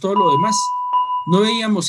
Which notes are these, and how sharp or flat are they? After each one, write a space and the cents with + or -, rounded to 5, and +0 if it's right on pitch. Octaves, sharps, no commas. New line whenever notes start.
B5 +10
B5 +15